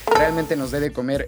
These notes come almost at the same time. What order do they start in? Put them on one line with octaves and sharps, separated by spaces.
A3 A#4 A4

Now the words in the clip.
realmente nos dé de comer.